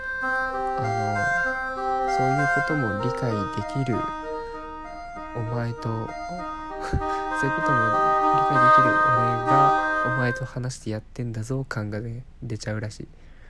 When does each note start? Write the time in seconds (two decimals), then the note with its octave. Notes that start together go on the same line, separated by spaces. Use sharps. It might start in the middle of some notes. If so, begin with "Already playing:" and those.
Already playing: C5
0.22 C4
0.53 G4
0.84 F5
1.15 C5
1.45 C4
1.77 G4
2.07 F5
2.38 C5
2.69 C4
2.99 A#4
3.30 D#4
3.61 F5
3.92 D#4
4.23 A#4
4.53 D#4
4.84 F5
5.15 D#4
5.46 A#4
5.77 D#4
6.08 F5
6.38 D#4
6.70 G4
7.00 D#4
7.31 C5
7.62 D#4
7.93 G4
8.23 D#4
8.54 C5
8.84 D#4
9.16 G4
9.47 D#4
9.78 C5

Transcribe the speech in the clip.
あのそういうことも理解できるお前とそういうことも理解できる俺がお前と話してやってんだぞ感がね出ちゃうらしい。